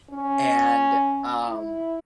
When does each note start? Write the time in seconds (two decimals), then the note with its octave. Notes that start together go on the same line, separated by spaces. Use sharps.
0.11 C#4
1.46 E4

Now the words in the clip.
And um,